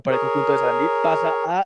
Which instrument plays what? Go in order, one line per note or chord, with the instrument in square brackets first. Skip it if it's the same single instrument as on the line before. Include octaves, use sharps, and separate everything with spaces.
[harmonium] G#4 A#4 C#5